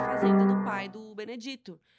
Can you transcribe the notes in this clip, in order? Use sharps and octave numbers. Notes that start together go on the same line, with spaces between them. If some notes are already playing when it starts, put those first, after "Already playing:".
Already playing: C2 B2 G#3
G3